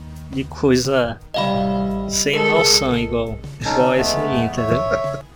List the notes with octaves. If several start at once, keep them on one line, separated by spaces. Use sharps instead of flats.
C3 G3 D#5 F5 B5
G#3 A4 A#4
C#4 D#4 A4
G#3 A3 B3
C#5 E5